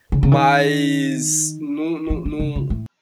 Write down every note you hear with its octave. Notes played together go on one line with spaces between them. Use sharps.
C#3
C#3
D#3
E3
D#3
C#3
C#3
A2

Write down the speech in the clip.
mas num, num, num,